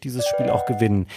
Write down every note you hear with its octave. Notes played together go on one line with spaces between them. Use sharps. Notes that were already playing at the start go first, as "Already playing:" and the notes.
D5
G5
B4
D#5
F#5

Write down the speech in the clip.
dieses Spiel auch gewinnen.